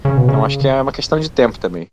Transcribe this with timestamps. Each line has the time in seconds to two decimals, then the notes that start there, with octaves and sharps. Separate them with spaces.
0.05 C#3
0.17 B2
0.29 C#3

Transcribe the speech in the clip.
Então, acho que é uma questão de tempo também.